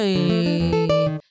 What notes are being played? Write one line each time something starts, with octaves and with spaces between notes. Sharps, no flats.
D3
A3
D4
E2
A4
D5
D#3